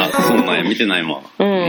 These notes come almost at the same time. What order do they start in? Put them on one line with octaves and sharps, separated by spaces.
C#4 F#4 B4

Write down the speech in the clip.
あそうなんや。見てないわうん、う